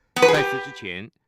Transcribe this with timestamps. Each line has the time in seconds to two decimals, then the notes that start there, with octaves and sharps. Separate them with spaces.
0.16 B3
0.22 B4
0.28 G#4
0.34 G4